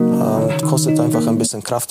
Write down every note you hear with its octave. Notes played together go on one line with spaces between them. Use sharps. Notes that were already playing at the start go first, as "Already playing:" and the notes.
Already playing: C#3 F#3 A#3 D#4 F#4 A#4
C#3
D#3 C#5
D#3
D#4
A#3